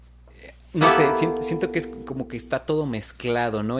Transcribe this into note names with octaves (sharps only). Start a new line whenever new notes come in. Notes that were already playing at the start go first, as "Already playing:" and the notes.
A#3 B3 E4 G4 A4 F#5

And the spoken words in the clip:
No sé, siento, siento que es como que está todo mezclado, ¿no?